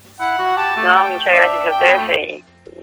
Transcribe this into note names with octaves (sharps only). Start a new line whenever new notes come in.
E4 F#5
F#4
G4 A5
A3
G5
D4 E5
G5
F#4
B3
A3